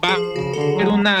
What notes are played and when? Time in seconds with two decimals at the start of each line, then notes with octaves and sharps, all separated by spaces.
0.08 F3 G#4
0.35 C#3 F#4
0.53 D3 A4
0.61 G#4
0.74 F#3